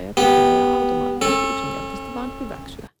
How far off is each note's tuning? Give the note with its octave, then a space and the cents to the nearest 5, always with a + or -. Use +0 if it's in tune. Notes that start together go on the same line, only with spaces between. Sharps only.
B3 -10 G4 +0
C#4 -40 A4 +0